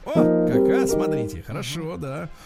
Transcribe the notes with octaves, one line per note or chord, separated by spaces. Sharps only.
F3 A#3 D#4 A#4
G3 C4 G4 A#4
G3 D#4 G4 A#4